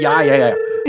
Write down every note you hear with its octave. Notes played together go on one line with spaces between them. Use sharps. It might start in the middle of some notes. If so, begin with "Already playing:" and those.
Already playing: A#4
A4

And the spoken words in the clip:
Ja, ja, ja. ja.